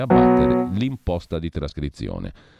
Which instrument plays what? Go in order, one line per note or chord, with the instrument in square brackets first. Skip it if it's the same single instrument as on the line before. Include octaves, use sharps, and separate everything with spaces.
[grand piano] B2 F#3 B3